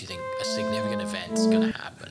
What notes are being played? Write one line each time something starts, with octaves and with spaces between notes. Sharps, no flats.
C5
A3
G#3
G3 A3 E4